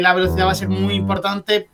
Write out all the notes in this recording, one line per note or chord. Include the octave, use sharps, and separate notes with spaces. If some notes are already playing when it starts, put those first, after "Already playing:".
E2
G2